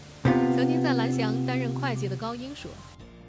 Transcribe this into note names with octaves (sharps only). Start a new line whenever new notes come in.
C3 B3 F4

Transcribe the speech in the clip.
曾经在蓝翔担任会计的高英说